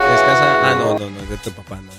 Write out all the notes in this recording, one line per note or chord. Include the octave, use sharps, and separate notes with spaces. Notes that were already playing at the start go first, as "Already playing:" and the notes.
Already playing: C#3 F#4
E3
C#3
D#3